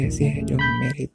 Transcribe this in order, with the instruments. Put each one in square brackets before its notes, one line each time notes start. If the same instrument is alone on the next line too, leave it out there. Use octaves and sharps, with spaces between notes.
[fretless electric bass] A#1 D#2 A#2
A2 D#3 A3
D#1 C#3 A3
[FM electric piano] B5 G6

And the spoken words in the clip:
ऐसी है जो मेरे